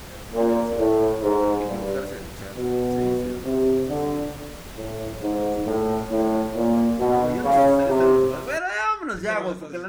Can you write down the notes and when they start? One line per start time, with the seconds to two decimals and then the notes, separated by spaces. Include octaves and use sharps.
0.34 A#2
0.78 A2
1.23 G#2
1.67 G2
2.56 B2
3.44 C3
3.89 D3
4.77 A2
5.22 G#2
5.66 A2
6.11 A2
6.55 A#2
6.99 B2
7.43 C#3
7.88 C3